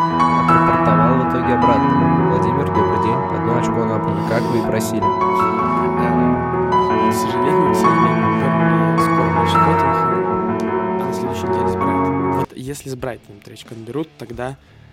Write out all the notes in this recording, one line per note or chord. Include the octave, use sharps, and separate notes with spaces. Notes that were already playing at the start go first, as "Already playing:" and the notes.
Already playing: E3 B5
E2
C#6
E2
E3 E6
E3
E2
E2
E3
E2
C#3 B5
E2
E3
F#3
F#2
F#2
F#3 B5
F#3
F#2
E3
A2
A2
E3
E3
A2
F#3
A2
A2
F#3 B5
F#3 C#6
A2 E6
E2 C#6
F#3
E2
B2
E2
F#3
F#3 B5
A2
A2
F#3
F#3
A2
E3 C#6
A2
A2
E3
E3
A2
E3 C#6
F#2
F#2
E3 E6
E3
F#2
F#3
A2
A2
F#3
F#3
A2
F#2
F#3
F#2
C#3 C#6
F#2
F#3